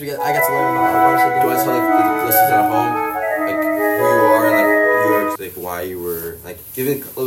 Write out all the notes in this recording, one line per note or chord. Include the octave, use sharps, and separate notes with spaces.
B4 G#5
F#5
B4 E5
F#5
E4
E4
B4
B4
E4
C#5
E4 D#5
E5
D#4 F#5
A4
C#5
D#4
D#4 G#5
A4
C#5 F#5
E5
D#5
D#4 E5
D#4 D#5
E5
G#4 D#5
B4 C#5
D#4
D#4 D#5
E5
G#4 D#5
B4
D#4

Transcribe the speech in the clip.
We got I got to learn about a bunch of different. Do I tell the, the listeners yeah. at home? like who you are and like your like why you were like giving a little